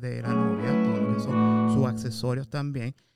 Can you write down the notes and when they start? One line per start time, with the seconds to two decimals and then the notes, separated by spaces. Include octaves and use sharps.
0.21 F#3 A3 C#4 G#4
0.56 F#3 A3 C#4 E4 B4
0.91 A2 G#3 C#4
1.26 A2 E3 A3 D4 F#4